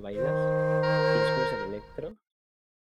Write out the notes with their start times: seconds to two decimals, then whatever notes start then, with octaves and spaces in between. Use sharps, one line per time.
0.14 D#3 C5
0.83 A#4